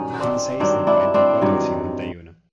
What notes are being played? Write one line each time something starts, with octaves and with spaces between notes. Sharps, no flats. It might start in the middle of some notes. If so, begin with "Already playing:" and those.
Already playing: G2 D#3 F#3 C#4 D#4
C4 D4
G2 D#3 F#3 C4 D4
D4 E4
C4 D4
G2 D#3 F#3